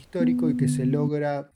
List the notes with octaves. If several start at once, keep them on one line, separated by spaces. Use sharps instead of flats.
B3
D3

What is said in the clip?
histórico y que se logra